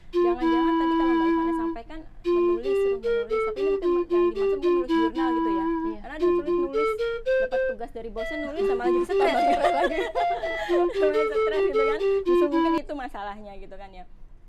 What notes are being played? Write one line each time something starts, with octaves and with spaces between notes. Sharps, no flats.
F4
E4
F4
G4
A#4
A4
G4
F4
F4
G4
F4
E4
E4
F4
F4
A4
A#4
C5
C5
E5
G4
F4
G4
E5
F5
F5
E5
F5
E5
F4
G4
A4
A4
G4
A4
G4
F4
E4